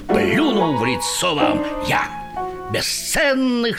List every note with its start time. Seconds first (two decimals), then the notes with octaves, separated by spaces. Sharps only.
0.09 G3 A3 F4 F#4
0.59 B4 G#5 A#5 C#6
1.40 D4 D#4 C5
1.95 G#5
2.36 F#4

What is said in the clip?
плюну в лицо вам я, бесценных